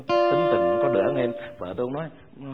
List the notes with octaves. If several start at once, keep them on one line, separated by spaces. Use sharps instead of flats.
F4 D5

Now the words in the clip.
tính tình nó có đỡ hơn em? Vợ tôi nói